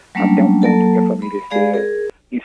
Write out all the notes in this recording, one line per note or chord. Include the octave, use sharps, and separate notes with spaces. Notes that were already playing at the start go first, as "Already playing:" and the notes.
F#3 G3 A3 A#3 C#4 D4
F#3 A#3 A4 A5
B5
G#3 G#4 D5 F5 B5
G#4 A#4